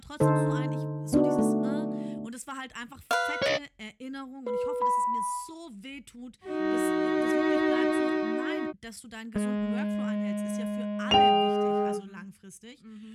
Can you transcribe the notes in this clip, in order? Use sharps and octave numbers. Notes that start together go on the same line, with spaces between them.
D3 D#4 A4 C5
B3 D4 D#4 F#4
A3
B4 F5
C#5 D#5
B4
B5
D#4 F#4
G#3
G#4 G5 F7